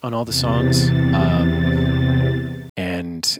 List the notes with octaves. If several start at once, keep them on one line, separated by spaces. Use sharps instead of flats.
E2 C3 A6